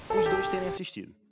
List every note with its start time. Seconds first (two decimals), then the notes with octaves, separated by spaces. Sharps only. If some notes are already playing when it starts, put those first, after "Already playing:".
0.10 A4
0.26 G4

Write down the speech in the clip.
Os dois terem assistido.